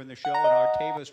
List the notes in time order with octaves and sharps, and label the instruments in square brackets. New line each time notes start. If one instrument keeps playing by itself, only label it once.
[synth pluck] F#5
A#5
D#5